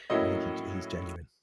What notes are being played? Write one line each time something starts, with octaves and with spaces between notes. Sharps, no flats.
A2 F#3 A#3 C#4 E4 D#5